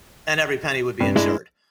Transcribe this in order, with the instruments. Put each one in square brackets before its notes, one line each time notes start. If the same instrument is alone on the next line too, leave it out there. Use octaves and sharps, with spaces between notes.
[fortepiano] G2 C3
[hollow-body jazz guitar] G#3 E4 [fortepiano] D4